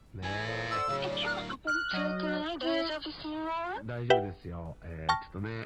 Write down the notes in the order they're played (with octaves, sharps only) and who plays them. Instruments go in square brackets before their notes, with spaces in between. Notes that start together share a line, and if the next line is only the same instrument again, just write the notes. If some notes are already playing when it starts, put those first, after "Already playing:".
[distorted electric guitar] B3 E4 [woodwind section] G#5
[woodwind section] F2 F#3
[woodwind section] A4 C5 D5 [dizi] E6
[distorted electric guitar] A2 F#3 [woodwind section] C#3
[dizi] D5
[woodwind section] A#4 F5
[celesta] F6 [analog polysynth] F#6
[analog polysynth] F#3 D#5
[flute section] E4
[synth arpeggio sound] G4 B4 E5 F#5 G5
G5 A5 C#6 F6 A#6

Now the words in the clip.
ねえ、今日当たり強くない？大丈夫ですよ。え。大丈夫ですよ。えー、ちょっとね。